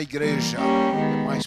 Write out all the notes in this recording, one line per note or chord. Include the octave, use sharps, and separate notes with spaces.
E3 G3 A#3
G3 A#3 C#4 G4
D#3 G#3 B3